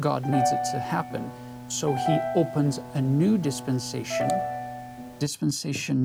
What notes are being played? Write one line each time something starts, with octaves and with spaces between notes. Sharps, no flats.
G5
B2 D5 F#5
B2
B2 G5
F#5
E5 G5
B2
B2
E5
B2 D5 F#5
B2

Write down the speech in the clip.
God needs it to happen. So he opens a new dispensation, dispensation